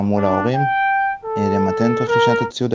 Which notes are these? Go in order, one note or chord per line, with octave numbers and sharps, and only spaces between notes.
D4
G5
A4
A#4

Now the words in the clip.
מול ההורים. למתן את רכישת הציוד